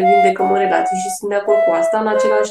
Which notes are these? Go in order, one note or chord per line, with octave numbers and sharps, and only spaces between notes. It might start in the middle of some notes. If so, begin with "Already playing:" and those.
F5
F#5
E5
C5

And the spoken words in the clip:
vindecăm în relații și sunt de acord cu asta, în același